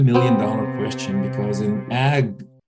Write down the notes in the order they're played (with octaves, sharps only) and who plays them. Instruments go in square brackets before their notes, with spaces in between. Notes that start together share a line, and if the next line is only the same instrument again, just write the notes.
[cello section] C3 [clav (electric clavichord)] B3 C4 G5